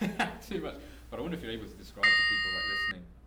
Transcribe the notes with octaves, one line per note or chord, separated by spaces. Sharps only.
D#6 A#6 C7